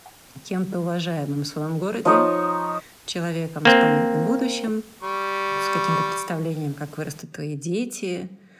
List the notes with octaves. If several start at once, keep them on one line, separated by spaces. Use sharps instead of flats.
F3 D#4 C#5
A#3 C4
G3 C#6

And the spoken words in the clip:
кем-то уважаемым в своем городе, человеком с понятным будущим, с каким-то представлением, как вырастут твои дети,